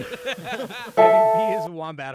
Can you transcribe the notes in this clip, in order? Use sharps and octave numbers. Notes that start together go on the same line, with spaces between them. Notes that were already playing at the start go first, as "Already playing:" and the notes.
Already playing: B4
A4 E5 A5